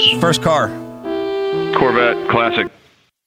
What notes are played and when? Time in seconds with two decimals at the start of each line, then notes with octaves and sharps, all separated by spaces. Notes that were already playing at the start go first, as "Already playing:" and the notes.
Already playing: C4 A4
0.12 B2
0.59 E4
1.05 E4 G4
1.53 E3
1.99 F4
2.46 F4